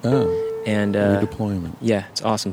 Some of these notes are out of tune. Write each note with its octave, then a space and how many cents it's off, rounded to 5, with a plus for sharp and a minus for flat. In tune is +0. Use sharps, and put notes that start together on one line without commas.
A4 +20